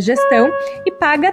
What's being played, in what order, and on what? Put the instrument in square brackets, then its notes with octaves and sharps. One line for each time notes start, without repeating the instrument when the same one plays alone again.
[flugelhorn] C#5